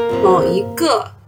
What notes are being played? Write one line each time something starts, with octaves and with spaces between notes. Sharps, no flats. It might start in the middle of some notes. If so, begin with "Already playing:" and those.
Already playing: A#3 A#4
F2 C3 F3